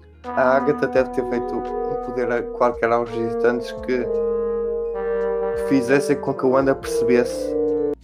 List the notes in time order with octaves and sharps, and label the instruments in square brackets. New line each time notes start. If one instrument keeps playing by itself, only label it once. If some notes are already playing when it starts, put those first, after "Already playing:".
[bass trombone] B3
B3
[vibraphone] F#4
G#4
B4
A#4
B4
A#4
[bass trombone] A#3 [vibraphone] A4
[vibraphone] A#4
B4
[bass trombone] A3 [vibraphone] C5
[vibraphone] C5
A4
[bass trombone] G#3 [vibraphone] A#4
[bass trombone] G3 [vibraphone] A#4
[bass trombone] G3
[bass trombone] G3 [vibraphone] A4
[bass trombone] F3
[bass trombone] E3 [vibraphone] A#4
[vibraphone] C5
[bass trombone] D3
[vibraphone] B4
A#4
A4